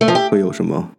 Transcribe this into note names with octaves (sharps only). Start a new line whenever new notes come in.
A3
F3
G4